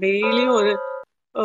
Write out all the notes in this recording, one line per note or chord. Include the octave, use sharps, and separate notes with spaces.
C5 C#5 A5 B5 D#6 F6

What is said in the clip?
டெய்லியும் ஒரு